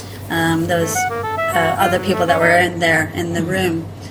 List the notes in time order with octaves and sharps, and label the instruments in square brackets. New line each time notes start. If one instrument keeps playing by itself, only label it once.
[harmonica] A3
F#5
A#3
A4
E5
F#4
F4
F#3
A3
C#4
D#4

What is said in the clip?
um, those uh, other people that were in there in the room,